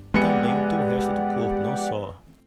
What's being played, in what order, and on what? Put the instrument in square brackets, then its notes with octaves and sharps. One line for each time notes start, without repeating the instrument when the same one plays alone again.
[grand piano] A#1 B3 C#7 [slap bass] G#3 [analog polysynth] G4 D5 F#5